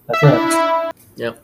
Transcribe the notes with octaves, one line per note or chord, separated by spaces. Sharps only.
E5
D4
E4